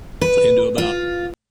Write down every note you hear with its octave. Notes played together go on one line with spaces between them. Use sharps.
B4
F4